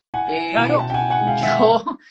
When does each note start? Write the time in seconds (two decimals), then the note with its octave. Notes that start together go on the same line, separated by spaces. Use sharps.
0.14 E4 F#5 G#5
0.35 E4
0.57 B2
0.79 C#4 G5 A5
0.90 G5
0.94 F#5 G#5
1.01 E4
1.10 F#5 G#5
1.21 G#3
1.27 F5 G5
1.42 G#3 E5 F#5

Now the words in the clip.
eh, claro. yo